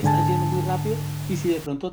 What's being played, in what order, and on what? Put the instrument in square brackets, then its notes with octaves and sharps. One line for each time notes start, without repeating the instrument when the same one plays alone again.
[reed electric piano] G#2 D3 G#5 A5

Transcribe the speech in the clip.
estás yendo muy rápido y si de pronto